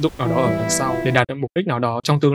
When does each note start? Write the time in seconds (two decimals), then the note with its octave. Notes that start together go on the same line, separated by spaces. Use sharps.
0.24 E3 E4
0.46 G3
0.66 B3
0.88 F4